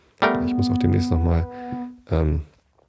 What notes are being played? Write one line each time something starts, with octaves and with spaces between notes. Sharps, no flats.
G3 A3 B3 A#4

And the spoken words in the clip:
Ich muss auch demnächst nochmal ähm,